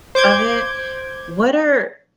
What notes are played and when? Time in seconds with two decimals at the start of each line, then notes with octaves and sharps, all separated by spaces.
0.15 C5 D6 G6 G#6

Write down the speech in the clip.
of it. What are